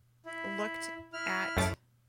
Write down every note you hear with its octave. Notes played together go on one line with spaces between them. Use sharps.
E4
E4 F6
F#2 A3 D6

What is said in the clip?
looked at